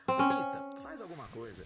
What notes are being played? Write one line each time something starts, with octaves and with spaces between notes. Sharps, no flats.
C4
C#4
C#5